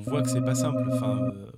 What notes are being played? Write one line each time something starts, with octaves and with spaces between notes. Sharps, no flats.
B2 C4 D#5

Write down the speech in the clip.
voit que c'est pas simple. Enfin, euh,